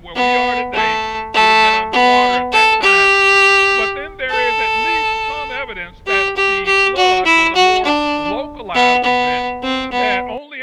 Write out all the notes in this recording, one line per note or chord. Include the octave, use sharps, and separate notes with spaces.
B3
A3
A3
B3
A4
G4
A4
G4
G4
G4
F#4
E4
F#4
D4
B3
B3
C4
B3